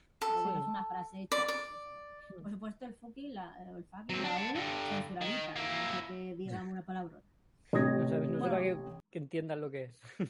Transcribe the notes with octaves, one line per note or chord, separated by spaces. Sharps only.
A4
D5
D5
F#3 C4
D4
F#5 A5
G2 D3
D#3
A#3 E4
A1 C3 A3 D#6 G#6 A#6